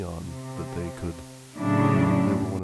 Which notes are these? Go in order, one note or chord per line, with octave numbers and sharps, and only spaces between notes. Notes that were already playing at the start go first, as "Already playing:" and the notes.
C3
A2 C#3 F#3 G3 D4 E4